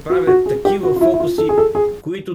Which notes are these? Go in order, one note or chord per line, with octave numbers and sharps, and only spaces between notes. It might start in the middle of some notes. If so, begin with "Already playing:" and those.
F#4
F#4
G#4
G4
F#4
F4
E4
E4
F4
A4
G#4
A4
G#4